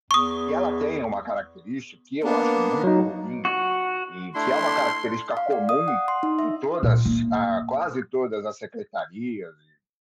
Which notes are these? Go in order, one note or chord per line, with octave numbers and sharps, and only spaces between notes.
E2 C#6 D#6
A#3 B3 D4
F#3 D#4
F#4
A3 D4 E4 C6
F5
D5
D#6
F#5
C6
D#4
E5
A#2
A#3